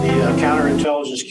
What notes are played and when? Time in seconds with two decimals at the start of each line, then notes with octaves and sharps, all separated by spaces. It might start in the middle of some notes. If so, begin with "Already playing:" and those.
Already playing: G1 D3 F3 B3 E4
0.09 C4
0.30 C#4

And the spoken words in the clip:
the uh, counterintelligence